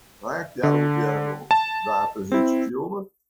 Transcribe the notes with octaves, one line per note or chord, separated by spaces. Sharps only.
D3
A5
C4 E4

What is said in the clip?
não é? que era o governo da presidente Dilma.